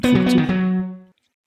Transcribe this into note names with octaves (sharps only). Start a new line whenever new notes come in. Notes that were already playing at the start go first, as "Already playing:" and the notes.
B3
F#3
B3
D#3
F#3